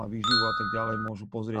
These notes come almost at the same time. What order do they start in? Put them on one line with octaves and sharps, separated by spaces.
D#6 E6 F#6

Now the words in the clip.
a výživu a tak ďalej, môžu pozrieť.